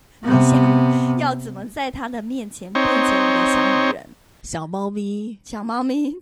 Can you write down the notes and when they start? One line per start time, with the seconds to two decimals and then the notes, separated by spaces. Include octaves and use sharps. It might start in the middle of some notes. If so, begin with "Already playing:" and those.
0.24 C3 B3
2.75 C4 D#4 C#5